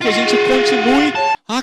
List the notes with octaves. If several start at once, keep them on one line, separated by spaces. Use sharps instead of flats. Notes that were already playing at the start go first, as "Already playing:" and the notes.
F4 F#4 D#5
G#4
C#5 A5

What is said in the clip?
que a gente continue a